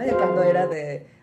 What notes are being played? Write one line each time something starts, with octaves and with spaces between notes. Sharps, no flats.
F#4 G#4 C5 F5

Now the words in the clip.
Ella cuando era de,